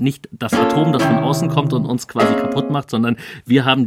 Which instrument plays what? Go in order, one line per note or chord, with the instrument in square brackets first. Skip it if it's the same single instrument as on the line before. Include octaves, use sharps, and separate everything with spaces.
[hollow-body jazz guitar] A#3 C#4 D#4 F4 A4
C3 D#3 C#4 E4
A#3 C4 C#4 G#4 D#5 E5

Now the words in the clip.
Nicht das Atom, das von außen kommt und uns quasi kaputt macht, sondern wir haben